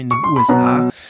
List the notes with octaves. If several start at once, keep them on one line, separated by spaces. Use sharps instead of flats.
C#6
C6
B5
B2 F#3 B3 A#5
E6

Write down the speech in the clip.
in den USA,